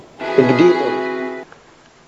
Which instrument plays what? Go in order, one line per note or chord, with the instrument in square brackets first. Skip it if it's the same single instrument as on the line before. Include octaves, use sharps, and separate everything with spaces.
[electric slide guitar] C4 A5 [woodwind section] E4 F#4 B4 [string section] G#4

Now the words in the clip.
Где Он?